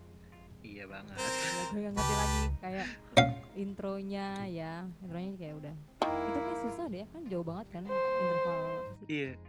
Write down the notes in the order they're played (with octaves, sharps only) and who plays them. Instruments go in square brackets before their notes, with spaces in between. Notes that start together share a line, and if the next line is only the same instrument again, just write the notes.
[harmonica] C4 A#4 C5
[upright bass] C#2 [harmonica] G4 B4 A5
[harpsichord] C#4 F5
[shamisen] D#3 [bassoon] A#3 [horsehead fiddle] E4
[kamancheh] C5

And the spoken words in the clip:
iya banget gue gak ngerti lagi kayak intronya ya intronya kayak udah itu kayak susah deh kan jauh banget kan interval apa sih iya